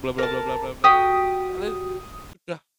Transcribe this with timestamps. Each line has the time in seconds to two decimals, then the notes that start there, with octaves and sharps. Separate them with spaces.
0.18 A#4 A5
0.84 F#4 G4 D#6